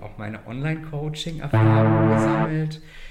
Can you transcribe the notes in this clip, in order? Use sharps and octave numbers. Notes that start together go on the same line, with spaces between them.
A2